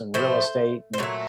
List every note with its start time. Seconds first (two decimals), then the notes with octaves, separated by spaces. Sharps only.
0.14 A2 F3 A3 C5
0.93 C5
0.98 A#2 F#3 A3 C#5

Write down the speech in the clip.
and real estate. And,